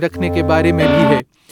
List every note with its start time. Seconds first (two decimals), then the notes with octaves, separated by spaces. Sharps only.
0.10 F2
0.80 E2 C#4 D5
0.96 A3